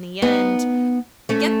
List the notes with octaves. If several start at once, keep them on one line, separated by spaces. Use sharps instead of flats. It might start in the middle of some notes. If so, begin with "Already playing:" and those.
B3 D#4
A3 C#4